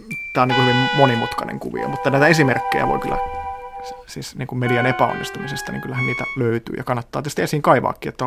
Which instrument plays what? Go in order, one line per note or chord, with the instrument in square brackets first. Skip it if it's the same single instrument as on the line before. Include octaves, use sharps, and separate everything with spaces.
[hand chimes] D7
[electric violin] B4 [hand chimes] G#5
[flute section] B4 G5 B5
[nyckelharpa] F4 F#5
G4
G#5
C#6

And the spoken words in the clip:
tämä on niin hyvin monimutkainen kuvio, mutta näitä esimerkkejä voi kyllä siis niin kuin median epäonnistumisesta, niin kyllähän niitä löytyy ja kannattaa tietysti esiin kaivaakin, että